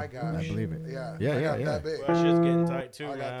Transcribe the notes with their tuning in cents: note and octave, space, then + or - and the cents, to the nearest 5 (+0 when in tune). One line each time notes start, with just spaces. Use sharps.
E3 -45
E3 +45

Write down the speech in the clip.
I got. I believe it. Yeah. yeah, I yeah, got yeah. That big. Well, that shit's getting tight too, I got man.